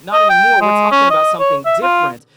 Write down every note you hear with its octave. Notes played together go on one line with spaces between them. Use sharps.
D#5
G5
G#3
C#4
D#5
C#5
E5
F4